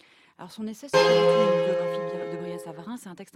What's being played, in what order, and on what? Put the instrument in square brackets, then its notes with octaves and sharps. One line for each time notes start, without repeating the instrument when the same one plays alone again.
[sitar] E3 G#4 C5